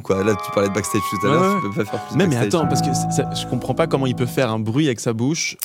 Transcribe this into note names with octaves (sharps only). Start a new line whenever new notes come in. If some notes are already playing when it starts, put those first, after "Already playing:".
G#4 D#5 F5 C6 D6
G4 B5 C#6
G#3 D5 F#5
A1 F#5 E6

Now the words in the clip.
Quoi. Là, tu parlais de backstage tout à l'heure. ouais. Tu peux pas faire plus Mais, mais backstage. attends, parce que ça- je comprends pas comment il peut faire un bruit avec sa bouche.